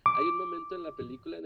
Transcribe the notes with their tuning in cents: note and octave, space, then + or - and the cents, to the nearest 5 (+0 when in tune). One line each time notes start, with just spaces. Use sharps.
D6 -5